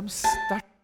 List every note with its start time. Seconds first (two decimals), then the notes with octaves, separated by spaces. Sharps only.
0.24 A5